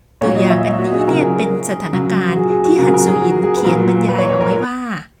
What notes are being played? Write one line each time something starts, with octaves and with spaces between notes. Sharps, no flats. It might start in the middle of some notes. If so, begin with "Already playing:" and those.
A#2 F#3 C#5
D#5
E5
D#5
F#4
G#4
C#3 F#3 A#4
G#4
A#4
C#3 F#3
F#4
G#4
G#4
F#4
C#3 F#3 A#4
G#4
A#4
G#4
F#4
G#4
B4
A#2 F#3 A#4
B4
C#5
C#5
A#4